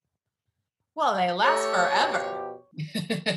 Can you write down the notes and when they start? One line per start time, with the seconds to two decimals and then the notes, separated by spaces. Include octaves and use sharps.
1.44 A3 G4 A4 C#5
1.92 B2 F3 G4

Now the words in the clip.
Well, they last forever.